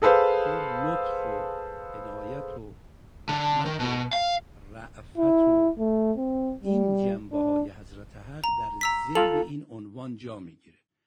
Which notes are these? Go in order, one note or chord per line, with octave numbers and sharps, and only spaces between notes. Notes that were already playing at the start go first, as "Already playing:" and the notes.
G#4 A4 B4 C5 F5
D3
D#3
B2
F5
E4
A3
C4
G3
D4
A#5
A#5 E6 B6
F4 A4 F7 F#7